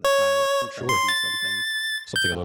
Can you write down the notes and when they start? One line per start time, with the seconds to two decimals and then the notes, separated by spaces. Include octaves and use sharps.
0.04 C#5
0.89 C6
1.08 A6
2.16 G6